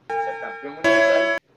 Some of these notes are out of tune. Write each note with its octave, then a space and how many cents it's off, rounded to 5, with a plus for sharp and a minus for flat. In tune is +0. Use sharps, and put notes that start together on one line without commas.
A#4 -45 G5 +45
E4 +15 C#5 +15